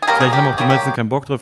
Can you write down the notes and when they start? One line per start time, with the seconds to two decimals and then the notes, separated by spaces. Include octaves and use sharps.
0.02 G#4
0.08 G3 A#3 C#4 A#4
0.20 G#4
0.33 G4
0.58 G3 A#3 C#4 G#4
0.70 G4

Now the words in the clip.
Vielleicht haben auch die meisten keinen Bock drauf.